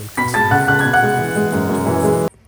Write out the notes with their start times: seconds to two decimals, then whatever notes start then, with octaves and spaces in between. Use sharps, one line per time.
0.17 B2 B5 B6
0.34 G#3 A5 A6
0.51 C#2 F#5 F#6
0.68 C#2 F#6
0.80 B2 G#6
0.93 F#5 F#6
1.02 G#3
1.18 E3
1.35 G#3
1.52 F#2
1.69 F#2
1.86 E3
2.03 G#3